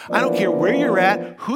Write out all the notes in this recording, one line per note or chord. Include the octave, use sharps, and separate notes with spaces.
E3 F3 A#3 B3 D4 D5